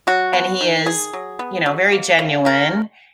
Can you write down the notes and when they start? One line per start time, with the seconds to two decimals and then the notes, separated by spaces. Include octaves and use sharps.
0.07 F#3 F#4
0.33 B3
0.61 D#3
0.86 D#3 G#4
1.13 F#3
1.39 B3
1.66 F#3
1.92 A#3
2.19 C#3
2.45 C#3 A#4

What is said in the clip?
and he is, you know, very genuine.